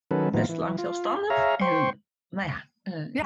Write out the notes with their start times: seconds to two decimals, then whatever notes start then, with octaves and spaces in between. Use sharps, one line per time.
0.11 D#3 F#3 C#4 A4 B4
0.34 A2 D#3 F3 A#3 B3
0.49 E3
0.78 F4
1.30 G#4 C#5 E5 F5 A#5
1.61 C5 G5 C6 C#6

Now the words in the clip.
best lang zelfstandig en nou ja, uh, Ja.